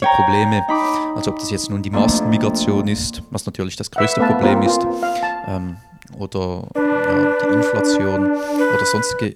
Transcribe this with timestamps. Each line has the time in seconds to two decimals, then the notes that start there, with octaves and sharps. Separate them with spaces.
0.02 C#5 G5 A#5
0.68 D#4 B5 D6
1.93 F2 A3 A#3 D4
3.96 B4 E5 F#5
4.19 A3 B3 B4 F5 A5
4.42 A#3 C4 F4 A#4
4.66 F4
5.03 F5
5.23 A5
6.75 D4 B4
8.58 B4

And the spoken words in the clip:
die Probleme, also ob das jetzt nun die Massenmigration ist, was natürlich das größte Problem ist, ähm, oder ja, die Inflation oder sonstige